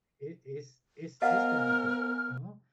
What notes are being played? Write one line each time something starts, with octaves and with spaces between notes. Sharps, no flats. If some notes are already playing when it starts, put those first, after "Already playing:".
B3 A#4 C5 D#5 F5 F#5 G#5 F6